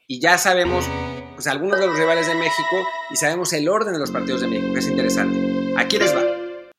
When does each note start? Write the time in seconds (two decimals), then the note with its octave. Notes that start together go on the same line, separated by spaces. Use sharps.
0.24 G4 F#5
0.65 E2 C3 B3 C#4 G#4 D5 A#5
1.73 C#5 E5 B5 A#6
4.04 F#1 C5
6.01 F4 D5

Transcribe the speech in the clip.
Y ya sabemos, pues, algunos de los rivales de México y sabemos el orden de los partidos de México, que es interesante. Aquí les va.